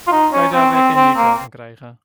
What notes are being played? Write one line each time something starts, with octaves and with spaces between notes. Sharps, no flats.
F4
D#4
C#4
C4
C4
C4
A#3